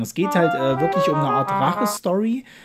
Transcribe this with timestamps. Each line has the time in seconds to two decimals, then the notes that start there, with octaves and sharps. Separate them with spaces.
0.23 D4
0.42 F5
0.58 E4
0.76 G4
0.93 C#5
1.13 D#4
1.28 G#4
1.47 G3
1.62 F3
1.75 G#3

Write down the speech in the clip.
Es geht halt äh, wirklich um eine Art Rache-Story,